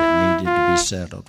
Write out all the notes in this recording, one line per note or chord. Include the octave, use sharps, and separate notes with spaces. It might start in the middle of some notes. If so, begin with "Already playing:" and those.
Already playing: E4
F4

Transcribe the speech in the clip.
It needed to be settled.